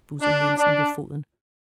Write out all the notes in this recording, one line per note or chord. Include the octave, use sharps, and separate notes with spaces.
D4
D4